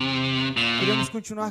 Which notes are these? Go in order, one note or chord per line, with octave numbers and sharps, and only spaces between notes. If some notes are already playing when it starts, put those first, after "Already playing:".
Already playing: C3
A#2
C3